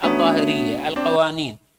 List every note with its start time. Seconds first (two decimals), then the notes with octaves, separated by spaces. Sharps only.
0.03 A3 B3 C#4 D4 F#4
0.96 C4 D4